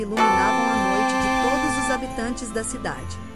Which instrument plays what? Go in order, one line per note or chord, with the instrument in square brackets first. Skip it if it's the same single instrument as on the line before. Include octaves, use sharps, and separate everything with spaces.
[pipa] B2 F#4 A4 [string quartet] C4 G5 [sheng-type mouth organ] A5 D6